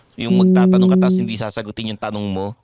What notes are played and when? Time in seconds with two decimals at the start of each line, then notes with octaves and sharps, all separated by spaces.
0.30 F#3